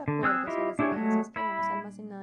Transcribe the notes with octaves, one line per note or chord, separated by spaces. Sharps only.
D3
C4 G#4 E6 F#6
E4 F4 G4 D#5 E5
D4 E4 G4 G#4 C#5
F#3 G#3 A3
E4 B5